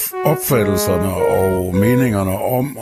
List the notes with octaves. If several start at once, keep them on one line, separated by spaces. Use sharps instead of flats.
F#4
G#3
A#4
B4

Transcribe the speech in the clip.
opfattelserne og meningerne om,